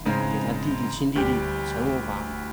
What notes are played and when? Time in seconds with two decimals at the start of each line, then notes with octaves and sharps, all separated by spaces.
0.06 G#2 C#3 G#3 C4
1.16 D2 G3 G4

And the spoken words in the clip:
给她弟弟亲弟弟陈文华，